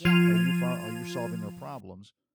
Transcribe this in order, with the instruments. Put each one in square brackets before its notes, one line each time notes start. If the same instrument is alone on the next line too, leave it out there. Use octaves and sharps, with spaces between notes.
[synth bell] F3 F4 G#6 D#7 F7